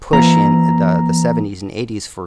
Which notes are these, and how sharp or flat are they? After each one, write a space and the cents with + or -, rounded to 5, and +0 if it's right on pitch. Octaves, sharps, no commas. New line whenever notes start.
E3 +35 A#3 +25 A#5 +0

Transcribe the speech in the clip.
push in the the 70s and 80s for